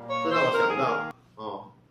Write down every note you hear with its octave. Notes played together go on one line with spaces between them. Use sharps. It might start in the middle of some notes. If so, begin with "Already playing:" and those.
Already playing: A#2 G3 A#3
C#5
C5
D#3 A#3 A#4
G#4
A#4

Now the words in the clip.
这让我想到哦，